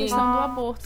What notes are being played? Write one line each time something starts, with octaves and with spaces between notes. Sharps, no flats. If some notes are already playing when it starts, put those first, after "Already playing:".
B3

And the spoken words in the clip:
questão do aborto.